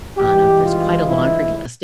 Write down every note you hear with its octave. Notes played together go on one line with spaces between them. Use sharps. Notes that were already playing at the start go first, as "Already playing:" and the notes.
G2 E3 G#3 G4
F4
E4